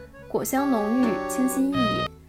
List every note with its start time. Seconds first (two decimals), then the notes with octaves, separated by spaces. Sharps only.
0.57 G4 C#5
1.03 F#3 D4
1.75 B1 D#5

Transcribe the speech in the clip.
果香浓郁，清新易饮，